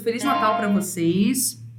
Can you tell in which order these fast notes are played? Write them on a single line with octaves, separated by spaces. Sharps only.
G#3 F4 C#4 D#4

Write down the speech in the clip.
Feliz Natal pra vocês.